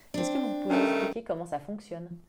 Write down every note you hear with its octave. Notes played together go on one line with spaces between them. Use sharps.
C4 D4
G2 D#3 A3 C#4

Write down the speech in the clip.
Est-ce que vous pouvez nous expliquer comment ça fonctionne?